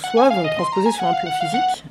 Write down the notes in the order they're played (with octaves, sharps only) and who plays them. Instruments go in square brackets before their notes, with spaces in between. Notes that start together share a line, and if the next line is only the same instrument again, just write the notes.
[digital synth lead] F#5
G#5
F5
D#5
C6
A#5
G#5
F#5
F5
F#5
F5
F#5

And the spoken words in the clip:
soi, vont le transposer sur un plan physique.